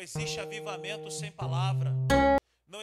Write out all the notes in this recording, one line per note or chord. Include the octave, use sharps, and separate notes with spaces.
D#3
C3
C#2 C#4